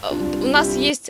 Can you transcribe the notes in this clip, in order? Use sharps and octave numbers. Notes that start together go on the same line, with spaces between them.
C2 D4 F4
G3
C2 E4 G4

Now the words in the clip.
Э, у нас есть...